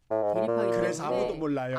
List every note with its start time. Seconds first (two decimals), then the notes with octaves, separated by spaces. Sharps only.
0.10 A2
0.22 G#2
0.35 A2
0.47 A#2
1.08 B2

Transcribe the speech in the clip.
대립하기 그래서 때문에 아무도 몰라요.